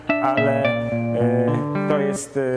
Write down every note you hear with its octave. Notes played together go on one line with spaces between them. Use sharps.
D4 E5
A#2 E5
A#2 D5
A#2
A#2
D3
G3